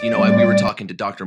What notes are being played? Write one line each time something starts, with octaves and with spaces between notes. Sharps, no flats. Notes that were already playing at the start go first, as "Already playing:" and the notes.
Already playing: D5
A2 G3 C4